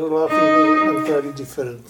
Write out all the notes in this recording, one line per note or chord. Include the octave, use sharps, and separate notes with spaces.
D#4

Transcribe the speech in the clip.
laughing entirely different.